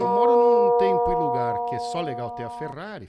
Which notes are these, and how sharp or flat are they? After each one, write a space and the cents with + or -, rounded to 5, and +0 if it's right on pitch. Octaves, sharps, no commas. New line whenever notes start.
A#3 +40